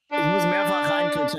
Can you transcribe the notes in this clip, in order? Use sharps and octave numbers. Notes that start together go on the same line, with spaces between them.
D4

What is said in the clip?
ich muss mehrfach reinkritschen.